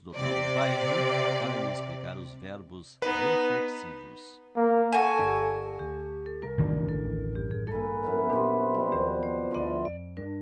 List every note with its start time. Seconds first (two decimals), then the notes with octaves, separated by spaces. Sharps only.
0.14 C3 D5
3.02 B3 D#4 B4
4.56 A#3
4.92 F#4 A4 G#5
6.58 A1 D#3 G3 D4
7.71 A#3 G#4 B4
8.03 F#2 B3 E4 F5
8.33 C4 B4
8.74 B2 F3 G3 F#4
9.50 D3 F3 E4 C6